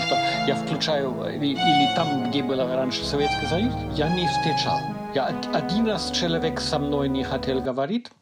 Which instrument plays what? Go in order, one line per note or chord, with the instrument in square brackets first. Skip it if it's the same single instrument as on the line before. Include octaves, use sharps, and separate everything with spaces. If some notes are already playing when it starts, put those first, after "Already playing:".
Already playing: [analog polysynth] E3 [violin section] F5
[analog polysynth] C#3
A3
E3
A2
E3
E3
A2
[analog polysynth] F3 [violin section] F#5
[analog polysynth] C#4
C3
G#3
G#3
E3
G#3
C2
[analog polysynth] G#2 [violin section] G5
[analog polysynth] A#3
D#3
F#3
[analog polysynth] D#3 [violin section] G#5
[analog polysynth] C3
C3
C3
G#3
G#3
B3
B3
D2
C#3